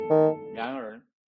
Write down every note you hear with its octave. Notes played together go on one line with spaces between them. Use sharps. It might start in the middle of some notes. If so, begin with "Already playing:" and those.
Already playing: A4
D#3